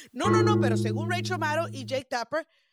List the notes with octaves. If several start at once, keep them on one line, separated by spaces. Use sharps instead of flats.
A2 G#3 E4 F4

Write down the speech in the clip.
No, no, no, pero según Rachel Maddow y Jake Tapper,